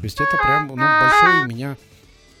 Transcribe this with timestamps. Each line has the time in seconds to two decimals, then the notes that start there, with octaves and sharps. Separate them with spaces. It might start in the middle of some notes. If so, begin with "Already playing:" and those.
0.18 C#5
0.40 G#4
0.79 D#4
1.12 G#4
1.26 F#4